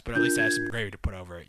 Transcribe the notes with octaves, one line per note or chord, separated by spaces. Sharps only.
D4 F4 A#4 G6
G#6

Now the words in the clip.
but at least I have some gravy to put over it.